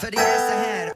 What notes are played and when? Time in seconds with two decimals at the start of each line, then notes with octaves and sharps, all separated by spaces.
0.16 B3 A4 E5 G5 G#5 A#5